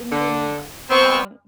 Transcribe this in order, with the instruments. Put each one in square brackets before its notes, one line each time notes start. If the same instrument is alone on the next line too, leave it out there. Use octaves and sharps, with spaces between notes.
[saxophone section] D3
[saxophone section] B3 C4 [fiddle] C5 C#6